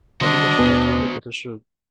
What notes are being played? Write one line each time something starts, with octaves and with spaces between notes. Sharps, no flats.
D3 D#3 G3 D4 F#4 C5 D#5
D#2 B2 B3 B4 G#5